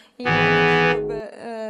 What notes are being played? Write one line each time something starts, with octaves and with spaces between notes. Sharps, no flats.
G#1 E3 B3 F#4